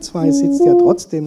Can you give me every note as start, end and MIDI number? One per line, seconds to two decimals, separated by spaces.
0.22 0.57 61
0.60 0.92 65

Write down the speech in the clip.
zwei sitzt ja trotzdem